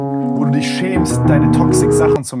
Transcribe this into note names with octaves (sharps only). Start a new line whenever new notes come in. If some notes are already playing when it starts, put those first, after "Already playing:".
Already playing: C#3
C#4
B3
A#3
B3
D#2 D#3
B2
D#2 D#3
A#3
B3
F#4
G#4